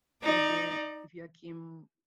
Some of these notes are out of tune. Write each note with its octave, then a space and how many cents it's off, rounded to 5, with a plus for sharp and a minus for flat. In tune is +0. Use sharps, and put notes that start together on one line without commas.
D#4 +0 D5 +25